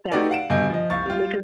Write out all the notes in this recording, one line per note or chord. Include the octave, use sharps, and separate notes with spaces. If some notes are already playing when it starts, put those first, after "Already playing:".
A3 D#4 F#4 G4 B4 D5
F5 F#5 D7 E7
G2 B2 D3 D#5 G#5 G6
F3 D#5
C2 F5 C#6 A6
G3 F4